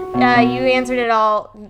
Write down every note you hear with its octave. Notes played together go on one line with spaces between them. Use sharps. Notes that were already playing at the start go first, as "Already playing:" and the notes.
Already playing: F#4
B2
B2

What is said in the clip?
Uh, you answered it all.